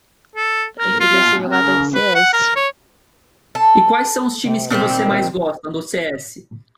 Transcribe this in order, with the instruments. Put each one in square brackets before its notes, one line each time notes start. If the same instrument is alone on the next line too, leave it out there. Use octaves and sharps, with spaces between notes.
[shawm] A4
A#4
F4
A#4
B4
F#5
A#4
C#5
[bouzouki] A4
A#2 D#3 G3 C4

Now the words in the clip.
Preferia ser Legal. jogador de CS. E quais são os times Ah, que você mais gosta do CS?